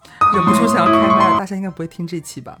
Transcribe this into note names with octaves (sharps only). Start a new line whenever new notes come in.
D#6
C#6
A2 C6
E4 D#6
C#6
C6
C#6
C6